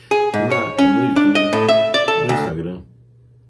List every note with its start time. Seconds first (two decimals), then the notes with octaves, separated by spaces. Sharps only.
0.11 G#4
0.34 G#2
0.52 C#5
0.78 C#4
1.16 D4
1.35 D#5
1.53 A2
1.69 E5
1.94 D5
2.08 A4
2.29 D2